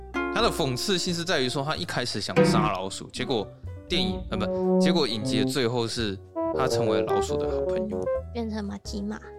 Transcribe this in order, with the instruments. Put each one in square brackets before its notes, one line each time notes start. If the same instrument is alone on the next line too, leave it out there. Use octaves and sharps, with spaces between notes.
[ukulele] C#4 F4
[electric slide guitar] D#3 F4 [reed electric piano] F#3 G3 [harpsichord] B3 [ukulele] D#4
[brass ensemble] F#3
F#3
C3
[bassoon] E4
D#2
A#2
A2
G4
D3
C#3
F#3
F#2
C5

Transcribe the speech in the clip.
他的讽刺性是在于说他一开始想杀老鼠，结果电影呃不，结果影集的最后是他成为老鼠的好朋友，变成马吉玛，